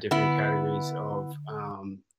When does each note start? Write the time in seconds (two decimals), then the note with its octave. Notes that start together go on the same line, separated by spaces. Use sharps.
0.11 D3 B3 E4